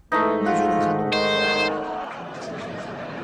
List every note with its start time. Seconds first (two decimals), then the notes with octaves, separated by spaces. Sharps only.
0.12 G#2 E3 A3 D#4
0.46 F4 F#5
1.13 D#3 C5